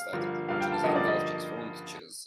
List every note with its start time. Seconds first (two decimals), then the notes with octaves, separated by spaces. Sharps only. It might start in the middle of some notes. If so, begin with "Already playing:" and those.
Already playing: F5
0.12 G2 D3 F3 A#3
0.49 G2 D3 F3 A#3 F5
0.61 G5
0.72 A5
0.84 G2 D3 F3 A#3 D#5
0.96 D5
1.08 D#5